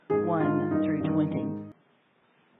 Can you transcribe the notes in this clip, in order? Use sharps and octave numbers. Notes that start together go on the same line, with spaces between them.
G#2 D#3 G#4
G#2 D#3 F4
G2 D#3 D#4
G2 D#3
G#2 D#3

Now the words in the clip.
1 through 20.